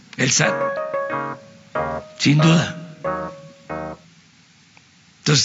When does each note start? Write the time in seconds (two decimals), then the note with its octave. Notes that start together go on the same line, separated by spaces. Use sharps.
0.45 C#3 A#3 D#4 C#5
0.61 C#5
0.77 D#5
0.94 C#5
1.10 C#3 A#3 D#4
1.75 D#2 C#3 A#3 D#5
2.39 D#2 C#3 A#3 D#5
3.05 D#2 D#3 F#3 D#4 C#5
3.70 D#2 D#3 F#3 D#4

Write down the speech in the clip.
El SAT, sin duda. Entonces